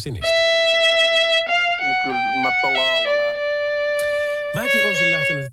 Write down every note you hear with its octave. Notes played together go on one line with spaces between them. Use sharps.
E5
F5
F#5
G5
F#5
E5
D5
D5
C#5
C#5